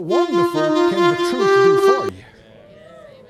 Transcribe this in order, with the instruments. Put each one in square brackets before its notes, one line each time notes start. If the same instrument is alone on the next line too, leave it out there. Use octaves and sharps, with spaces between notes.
[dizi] F4
F4
D#4
F4
F4
F4
G4
F4
G4